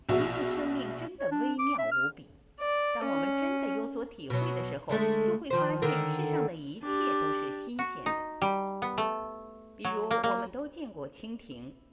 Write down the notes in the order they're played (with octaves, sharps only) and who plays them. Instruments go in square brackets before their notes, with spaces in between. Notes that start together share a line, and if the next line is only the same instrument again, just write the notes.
[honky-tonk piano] A#1 B2 F#4 E5
[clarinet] C#5
D4
D6
E5
F6
[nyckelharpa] D5
C#4
[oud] B2 F#3
D3 G#3 A3
D#3 F3 C5
D3 D#3 A#4
[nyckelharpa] D4 G4
[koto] F#4
D#4
G3
B3
A3
F#3
A#3
A#3